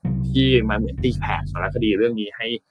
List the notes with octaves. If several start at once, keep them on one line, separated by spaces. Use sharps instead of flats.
C2 C3 F#3
F#1 D2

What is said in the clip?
ที่มาเหมือนตีแผ่สารคดีเรื่องนี้ให้